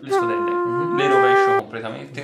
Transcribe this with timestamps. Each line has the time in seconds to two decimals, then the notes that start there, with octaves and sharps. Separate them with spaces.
0.10 G4
0.19 F4
0.99 G4